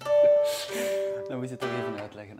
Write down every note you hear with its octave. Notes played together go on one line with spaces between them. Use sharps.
A4 D5
G3
A#2 A3 E4 G4